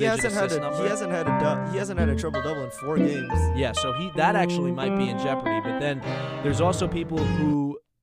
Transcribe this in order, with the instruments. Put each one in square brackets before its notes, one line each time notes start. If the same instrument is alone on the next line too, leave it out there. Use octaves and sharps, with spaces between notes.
[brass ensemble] C4 D5 [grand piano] B6
[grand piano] C3 G3
[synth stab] E2 A3 G#6
C#5 D#5 G6 B6
D6
F#3 B3 C4 D4 E4
G6 D#7 E7
E2 A#4 A5
[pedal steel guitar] D#5
F3
G3
C4
E4
C4
[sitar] D#2 D#3 G3 [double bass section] C3
[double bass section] F2 D3 E3 [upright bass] G#2
[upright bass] F#3
[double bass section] G#1 F3 [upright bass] G2 C#4 [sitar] G#4 A#4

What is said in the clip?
digit hasn't assist had a number. he hasn't had a du- he hasn't had a triple double in four games. Yeah, so he that actually might be in jeopardy. But then there's also people who